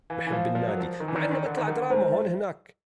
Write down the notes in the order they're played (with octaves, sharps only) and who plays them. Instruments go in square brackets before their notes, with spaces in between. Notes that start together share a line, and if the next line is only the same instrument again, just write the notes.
[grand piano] E3 [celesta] F5
[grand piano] E3
[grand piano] F3 [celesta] F5
[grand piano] F3 [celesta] D5
[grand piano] F#3
[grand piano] F3 [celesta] A#4
[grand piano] D#3 [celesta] A#4
[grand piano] E3
D#3
[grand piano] E3 [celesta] D5
[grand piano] D#3
[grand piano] D3 [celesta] A#4
[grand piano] D#3
[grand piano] D3 [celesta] A#4
[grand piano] G#2 [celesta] C5
[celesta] E5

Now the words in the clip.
بحب النادي مع إنه بيطلع دراما هون هناك.